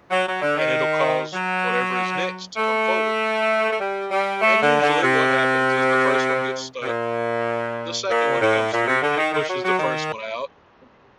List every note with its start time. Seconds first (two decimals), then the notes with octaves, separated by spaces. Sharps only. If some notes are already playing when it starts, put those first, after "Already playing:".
0.11 F#3
0.27 F#3
0.41 D3
0.57 D#3
1.34 F#3
2.57 A3
3.70 A3
3.80 G3
4.10 G3
4.42 A3
4.61 D3
4.82 D3
5.02 C3
6.82 C3
6.87 A#2
8.10 A#2
8.41 A2
8.72 A#2
8.87 C3
9.02 D3
9.18 D#3
9.32 D#3
9.48 F#3
9.64 F#3
9.79 D#3